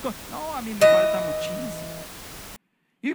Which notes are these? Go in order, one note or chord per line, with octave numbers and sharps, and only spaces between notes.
E3 D#5